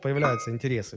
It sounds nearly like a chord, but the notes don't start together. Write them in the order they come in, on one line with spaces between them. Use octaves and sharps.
C#7 C7 D#6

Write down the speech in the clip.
появляются интересы